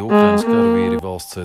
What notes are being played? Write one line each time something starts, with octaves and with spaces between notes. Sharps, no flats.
G#3
A#3